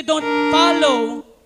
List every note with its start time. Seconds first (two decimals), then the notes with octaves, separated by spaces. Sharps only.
0.19 D4 A#4